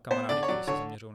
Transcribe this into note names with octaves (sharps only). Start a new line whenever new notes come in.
B3 C5
D3 D5
C#5
F#3 D5
D3 C#5